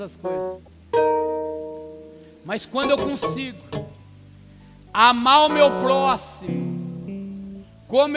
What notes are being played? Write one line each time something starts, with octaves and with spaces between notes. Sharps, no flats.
F#3
D#4 A#4
B3 C4 F4 G#4 C#5 G5
F2 G3 G#3 F#4
D#3 E3 A4 D5 C#6
D3 G#3
F#3 A4 B4 D#5
C#3 F3 B3
G3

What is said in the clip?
as coisas. Mas quando eu consigo amar o meu próximo, como